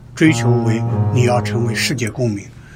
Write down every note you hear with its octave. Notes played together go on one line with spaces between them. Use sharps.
A#2
G#2